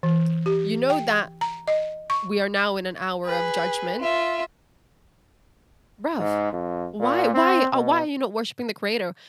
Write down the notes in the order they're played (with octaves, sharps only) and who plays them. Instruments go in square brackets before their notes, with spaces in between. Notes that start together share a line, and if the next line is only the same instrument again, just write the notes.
[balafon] E3
G4
G5
A#5
D#5
C#6
[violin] G#4 B4
F4 E5
[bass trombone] G#2
F2
A#2
C4
B2